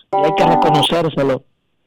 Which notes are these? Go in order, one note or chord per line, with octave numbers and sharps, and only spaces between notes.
G3
B3 D4
G3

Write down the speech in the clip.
y hay que reconocérselo,